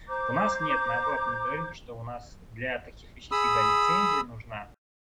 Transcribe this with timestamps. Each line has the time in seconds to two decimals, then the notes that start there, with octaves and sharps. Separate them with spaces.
0.07 C5 A#5 D6 G6
3.32 G#4 B5 D#6 E6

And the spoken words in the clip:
У нас нет, наоборот, мы говорим, что у нас для таких вещей всегда лицензия нужна.